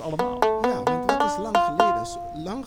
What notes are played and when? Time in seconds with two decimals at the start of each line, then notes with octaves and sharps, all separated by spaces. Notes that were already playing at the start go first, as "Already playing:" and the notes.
0.19 B3
0.42 A3
0.64 B3
0.87 B3
1.09 C#4
1.20 D4
1.55 F4
1.80 F4